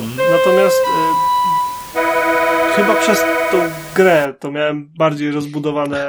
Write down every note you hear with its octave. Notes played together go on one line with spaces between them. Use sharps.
C5
B5
E4 B4 D#5 F#5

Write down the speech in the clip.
Mhm. Natomiast e, chyba przez tą grę to miałem bardziej rozbudowane.